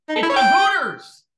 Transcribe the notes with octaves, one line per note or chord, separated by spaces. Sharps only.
D#4
A4
E4
C#5
G5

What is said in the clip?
It's a Hooters.